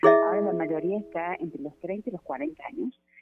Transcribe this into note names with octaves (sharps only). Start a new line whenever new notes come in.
E4 G#4 D#5 E5